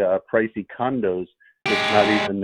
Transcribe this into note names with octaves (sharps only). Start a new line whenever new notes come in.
G#3 G4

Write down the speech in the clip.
uh, pricey condos. It's not even